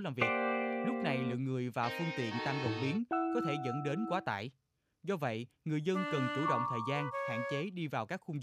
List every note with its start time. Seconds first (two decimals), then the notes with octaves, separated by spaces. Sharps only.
0.21 A#3 G4 C5 D5 F#5
1.84 C4 D#4 A#4
2.31 D#3 F#4 A4
2.66 A2
3.11 E4 F#5 E6
5.94 D4
6.43 A#5 C#6 D6
6.95 B4
7.12 C#5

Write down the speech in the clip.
làm việc. Lúc này lượng người và phương tiện tăng đột biến có thể dẫn đến quá tải. Do vậy, người dân cần chủ động thời gian, hạn chế đi vào các khung